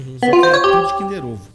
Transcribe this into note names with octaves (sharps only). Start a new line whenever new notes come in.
B3
F4
C5
C#5
G4